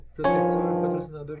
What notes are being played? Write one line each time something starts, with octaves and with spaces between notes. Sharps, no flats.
G2 D#3 F3 C#4 C#5